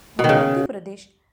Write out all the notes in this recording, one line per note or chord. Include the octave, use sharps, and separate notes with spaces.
B2
D#3
C#3